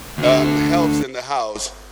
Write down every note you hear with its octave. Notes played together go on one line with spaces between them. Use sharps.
D2 D3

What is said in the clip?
um, helps in the house